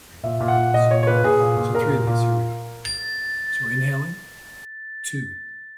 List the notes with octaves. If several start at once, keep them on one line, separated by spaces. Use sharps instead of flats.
A#2 E5
A#2
F#5
A#2
A#2 D#5
A#2 C#5
C#5
A#2 B4
A#2 G#4
A#2
A#2
A#2 A#4
A#2
A#2